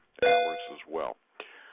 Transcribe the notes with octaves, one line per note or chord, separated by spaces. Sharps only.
B4 F5